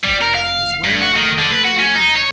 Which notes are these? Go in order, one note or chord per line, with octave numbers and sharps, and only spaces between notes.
G3
A#4
F5
G2
F#4
D#3
D3
B4
F#4
C#4
D#4
C#5